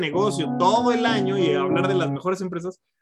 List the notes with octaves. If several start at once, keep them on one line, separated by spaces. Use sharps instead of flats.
C#3
B3
B3
C#3
F#3
C#3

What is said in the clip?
negocio todo el año y a hablar de las mejores empresas,